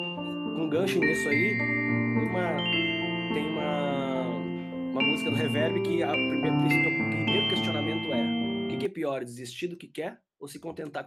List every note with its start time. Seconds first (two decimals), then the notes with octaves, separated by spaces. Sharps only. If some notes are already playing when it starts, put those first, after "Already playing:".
Already playing: F3 F7
0.17 D4
0.46 A3
0.74 C3
1.02 A3 A#6 D7
1.30 A#2 C7
1.59 D4 C7
1.88 A#2
2.16 A3
2.45 F3
2.59 G7
2.66 F7
2.73 E4 C7 E7
3.01 F3
3.30 A3
3.58 F3
3.87 C4
4.15 F3
4.43 F3
4.72 C4
5.00 A3 D7 F7
5.28 A#2
5.57 G3
5.86 E4
6.14 C4 D7 F7
6.43 D3
6.70 E3 C7 E7
7.00 A2
7.27 A3 E7 G7
7.56 A2
7.84 E3
8.13 A#3
8.41 G3
8.69 C3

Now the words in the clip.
e com gancho nisso aí, tem uma, tem uma, uma música do Reverb que a, o primeiro questionamento é: o que, que, é pior, desistir do que quer ou se contentar